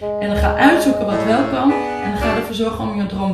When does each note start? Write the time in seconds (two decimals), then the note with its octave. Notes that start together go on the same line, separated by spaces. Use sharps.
0.02 G#3
1.11 A2
1.69 B3 D4 G#4
2.21 B2 D4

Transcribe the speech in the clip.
en dan ga uitzoeken wat wel kan en dan ga ervoor zorgen om je droom